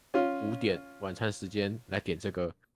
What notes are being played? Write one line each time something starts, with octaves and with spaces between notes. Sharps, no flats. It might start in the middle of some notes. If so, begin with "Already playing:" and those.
C#4 F4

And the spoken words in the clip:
五点晚餐时间来点这个，